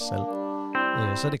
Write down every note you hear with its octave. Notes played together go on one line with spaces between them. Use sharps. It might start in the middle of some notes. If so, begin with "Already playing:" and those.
Already playing: A#3 D4
G3
C4 E4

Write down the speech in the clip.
salg, øh, så er det